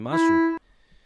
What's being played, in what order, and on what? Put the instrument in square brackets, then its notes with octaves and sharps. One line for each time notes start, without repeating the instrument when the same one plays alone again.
[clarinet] E4